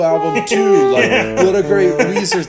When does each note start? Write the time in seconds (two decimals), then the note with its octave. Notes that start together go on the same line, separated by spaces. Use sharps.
0.11 G#4
0.53 G4
0.95 A2
1.62 D3